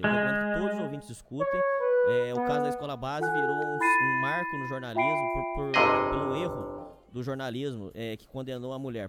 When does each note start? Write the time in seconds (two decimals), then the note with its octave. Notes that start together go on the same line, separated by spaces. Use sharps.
0.04 G#3
1.41 C#5
1.80 B4
2.36 B3
3.20 F4 A4 F#5 G#5 F#6
3.80 E4 B5 A6 C7 D#7
4.95 F4 E5 G5 B5 C7 D7
5.74 G1 F2 C3 G#4 D#5